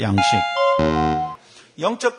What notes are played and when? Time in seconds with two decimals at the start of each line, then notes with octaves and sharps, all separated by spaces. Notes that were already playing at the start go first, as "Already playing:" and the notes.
0.18 F5 G#5
0.57 C#5 C6
0.78 D#2
0.94 F#5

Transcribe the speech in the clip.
양식. 영적